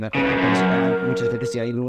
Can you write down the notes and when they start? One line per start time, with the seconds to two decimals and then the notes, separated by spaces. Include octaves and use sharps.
0.14 C#3 B4
0.26 F#2
0.38 F#2
0.45 B4
0.50 A#4